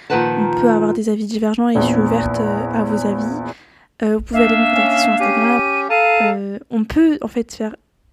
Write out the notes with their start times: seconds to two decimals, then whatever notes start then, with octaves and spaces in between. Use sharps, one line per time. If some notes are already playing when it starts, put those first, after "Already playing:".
0.10 A#2 D#3 F3 B4 F#5 A5
1.75 A#1 E2
4.33 A#3 D4 E5 F5
4.74 C#4
5.20 C#4 G4 D#7
5.90 A4 F5 A5 A#5 D#7